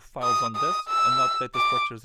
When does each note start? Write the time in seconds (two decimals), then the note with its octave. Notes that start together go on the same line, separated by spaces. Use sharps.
0.23 D#6
0.57 D#6
0.89 E6
1.56 D6